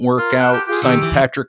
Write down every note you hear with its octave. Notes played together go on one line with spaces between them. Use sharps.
F4 A#4
F#5 A5
G4
F4 G4 G#4 F5
D#3 G4 E6
E3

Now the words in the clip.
work out. Signed Patrick